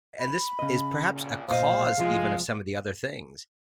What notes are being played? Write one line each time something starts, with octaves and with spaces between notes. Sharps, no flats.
B5
C#3 D#5
B1 A#2
B1 A#2 C5 D#5 F5
C2 F3 G#3 F4